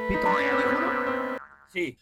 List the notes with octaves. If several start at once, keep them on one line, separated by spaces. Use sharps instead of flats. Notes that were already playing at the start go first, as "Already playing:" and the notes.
Already playing: A3 B4
D#4
D4
C#4
C4
B3
B3
C4